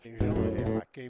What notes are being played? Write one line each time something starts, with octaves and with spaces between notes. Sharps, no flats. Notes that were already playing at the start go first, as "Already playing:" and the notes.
G#2 B2
B2
F#2 A2
B2
A2